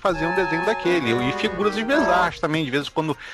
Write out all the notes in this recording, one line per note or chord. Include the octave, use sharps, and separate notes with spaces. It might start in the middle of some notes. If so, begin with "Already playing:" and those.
F#3 G#5 A5
C#3 E3 B3 C#4 B4
G3 G#3 B3 F#4
D#3 G4
F#3 G3 A3 E4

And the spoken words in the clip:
fazer um desenho daquele. E figuras bizarras também, de vez em quando